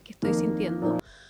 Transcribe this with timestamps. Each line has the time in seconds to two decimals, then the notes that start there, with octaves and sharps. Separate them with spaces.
0.22 F2 D#3 A#3
0.82 A#2 F3 D#4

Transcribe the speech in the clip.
que estoy sintiendo,